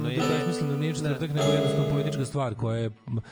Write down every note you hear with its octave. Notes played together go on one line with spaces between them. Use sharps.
B3 A4 D5
C#2 F#2 D3 G#4 G#5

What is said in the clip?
da, je besmisleno, da nije četvrtak, Da. nego jednostavno politička stvar koja je